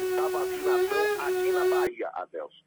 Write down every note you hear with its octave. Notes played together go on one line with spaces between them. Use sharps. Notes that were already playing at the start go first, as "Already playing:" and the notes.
Already playing: F#4
F#4
G#4
F#4